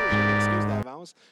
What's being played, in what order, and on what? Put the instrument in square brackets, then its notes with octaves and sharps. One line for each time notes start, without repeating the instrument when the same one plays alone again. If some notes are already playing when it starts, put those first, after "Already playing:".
Already playing: [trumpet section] B3 E4 G4 A#4 D5
[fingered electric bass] G#2